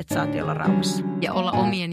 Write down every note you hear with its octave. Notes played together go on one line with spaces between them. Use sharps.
D2 A2 D4 D#4 C#5
D#3 G#4
D3 E3 F#3 G3 C#4
A#3
E2 A#2 A#3 F#4 G#5